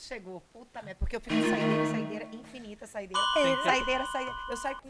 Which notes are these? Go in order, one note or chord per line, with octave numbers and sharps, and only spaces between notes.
D#3 A3
F4
A3
B5 C6 D6 F#6 F#7 G7